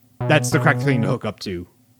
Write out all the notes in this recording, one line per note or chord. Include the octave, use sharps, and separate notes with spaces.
B2
B2
C#3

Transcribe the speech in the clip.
that's the correct thing to hook up to."